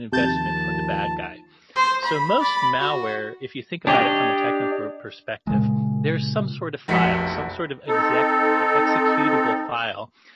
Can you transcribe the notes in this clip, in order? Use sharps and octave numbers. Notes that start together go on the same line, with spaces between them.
D#2 C3 F3 A5 G6 A6
C5
B5
D5 B5
F#4
D4 G4 C#5 D#5
A#2 C#3 G#3
F1 A#1 F#4 B6 C#7
C4 D#4 A4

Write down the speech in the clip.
investment for the bad guy. So most malware, if you think about it from a technical perspective, there's some sort of file, some sort of exec, executable file